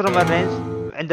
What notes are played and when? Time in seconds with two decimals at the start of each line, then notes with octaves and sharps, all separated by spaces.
0.07 B2
0.14 A2
0.20 E2
0.27 F2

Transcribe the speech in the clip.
رومان رينز عند